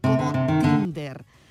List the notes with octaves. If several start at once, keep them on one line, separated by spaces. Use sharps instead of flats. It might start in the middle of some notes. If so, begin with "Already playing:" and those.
C3
D3
C3
D#3
D3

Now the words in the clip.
como Tinder.